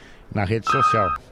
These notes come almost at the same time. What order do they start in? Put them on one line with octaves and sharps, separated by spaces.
E6 D#6 G6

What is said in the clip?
na rede social.